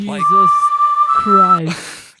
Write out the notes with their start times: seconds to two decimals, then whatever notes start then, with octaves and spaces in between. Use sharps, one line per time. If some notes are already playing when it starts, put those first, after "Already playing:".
0.19 D6
1.08 E6